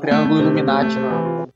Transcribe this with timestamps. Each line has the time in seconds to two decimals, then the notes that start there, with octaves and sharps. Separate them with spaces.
0.11 A3
0.25 A3
0.39 C3
0.54 C3
0.68 A3
0.82 A3
0.96 C3
1.10 E3
1.25 F4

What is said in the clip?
triângulo Illuminati na, como